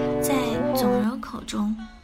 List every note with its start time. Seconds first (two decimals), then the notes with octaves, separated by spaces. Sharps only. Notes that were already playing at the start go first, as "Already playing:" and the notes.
Already playing: B2 D3
0.53 B2 E3
0.62 D4
0.73 C4
0.82 B3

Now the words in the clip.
在总人口中